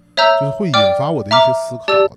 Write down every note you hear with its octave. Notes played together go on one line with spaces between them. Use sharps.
C#5 E5 A#5 E6 G6
D5 G5 D6 F6
E5 A#5 D6 F6
G4 D5 A5 E6